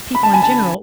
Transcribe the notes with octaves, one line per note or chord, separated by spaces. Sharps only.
B5
A5
G#5
A5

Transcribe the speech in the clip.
people in general,